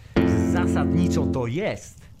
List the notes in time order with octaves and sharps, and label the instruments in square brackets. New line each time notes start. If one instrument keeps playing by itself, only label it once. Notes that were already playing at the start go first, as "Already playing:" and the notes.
[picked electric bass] F2 A2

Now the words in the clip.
że zasadniczo to jest,